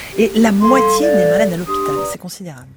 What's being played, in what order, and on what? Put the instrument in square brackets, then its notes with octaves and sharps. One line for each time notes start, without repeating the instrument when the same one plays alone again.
[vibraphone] G4
[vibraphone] G3 A4 F5 [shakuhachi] C6
[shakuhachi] D5
[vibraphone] D4 G4 C6 [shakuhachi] D#6
[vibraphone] B4 D5 A#5